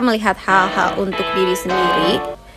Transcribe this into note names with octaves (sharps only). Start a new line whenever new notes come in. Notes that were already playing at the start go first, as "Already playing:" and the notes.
D#3 E3 A3
E4 A4 B4
F#2 D3 D4 F4 G#4 C5 F#5
A4 D5 C#6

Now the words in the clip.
melihat hal-hal untuk diri sendiri,